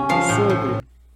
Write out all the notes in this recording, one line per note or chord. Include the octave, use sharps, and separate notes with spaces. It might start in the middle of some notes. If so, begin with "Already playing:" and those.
Already playing: C#3 C#4 G4
F3 F5
A2
A2